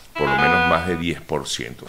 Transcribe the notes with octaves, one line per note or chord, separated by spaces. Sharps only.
E4
G#3
B3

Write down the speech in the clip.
por lo menos más de 10%.